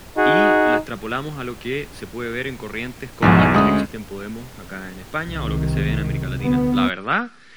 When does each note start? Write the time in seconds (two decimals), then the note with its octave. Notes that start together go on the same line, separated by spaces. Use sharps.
0.17 D#4 F#4 G#4
3.22 B1 E2 G#2 F3 F#4
3.54 D2 G#3 C#4 D#6
5.24 C2 C3 D#3
6.39 D2 B3